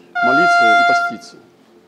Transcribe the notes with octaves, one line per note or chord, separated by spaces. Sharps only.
F5